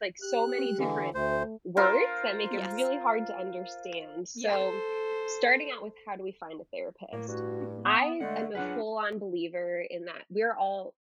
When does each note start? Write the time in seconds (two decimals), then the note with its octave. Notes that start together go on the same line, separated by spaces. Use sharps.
0.22 G4 F#6
0.78 D3 E3
1.14 D2 A3 C5
1.77 F4 A#4 C5
4.49 A4 C5
7.13 A2 A#3
7.28 G2 F#4
7.83 B3
8.20 D3 G#3 A3 F#5
8.55 F#3 D4 F4 G#4 B4 F#5